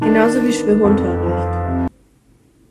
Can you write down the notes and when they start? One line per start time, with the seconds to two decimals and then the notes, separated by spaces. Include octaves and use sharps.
0.01 D#3 D4
0.42 B3
0.84 F2
1.26 F3
1.66 C3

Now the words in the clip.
Genauso wie Schwimmunterricht.